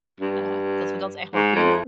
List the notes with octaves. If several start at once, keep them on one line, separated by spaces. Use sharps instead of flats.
G2
G#2
F2